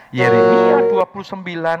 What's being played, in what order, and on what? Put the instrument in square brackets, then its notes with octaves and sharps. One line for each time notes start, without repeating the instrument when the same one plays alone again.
[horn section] A#2 F#3 A#4